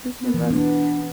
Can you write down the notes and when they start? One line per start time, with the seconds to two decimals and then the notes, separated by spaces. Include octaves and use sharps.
0.21 B3
0.34 E3
0.51 B3 D4